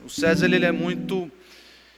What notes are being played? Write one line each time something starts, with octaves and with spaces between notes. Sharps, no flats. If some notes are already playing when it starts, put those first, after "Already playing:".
D4
F#3
E3
B3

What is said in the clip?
O César ele é muito